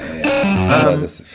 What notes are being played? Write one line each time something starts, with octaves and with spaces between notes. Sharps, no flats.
D4 C5 C#5
G3
F#2
B2 C4